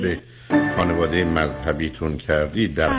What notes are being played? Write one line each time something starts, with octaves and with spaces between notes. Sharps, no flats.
G#1 D3 D4 A6